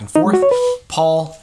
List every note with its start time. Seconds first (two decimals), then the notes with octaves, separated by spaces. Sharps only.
0.16 D#4
0.24 G#3
0.33 F#4
0.42 C#5
0.51 B4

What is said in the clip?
and forth. Paul,